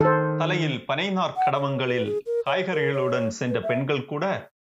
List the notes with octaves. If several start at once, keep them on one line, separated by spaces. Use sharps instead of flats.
D#3 A4 C5
F#5
C#5
B4
G#4
A#4
C#5
A#4
C#5
B4
E5